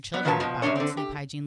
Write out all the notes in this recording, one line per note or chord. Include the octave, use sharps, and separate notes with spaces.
G3 B3
D#3 F3 F#3 B4 F#5 A5
B2 F3
F#2 C3 G#3 D4 C#5
D3 C4
G4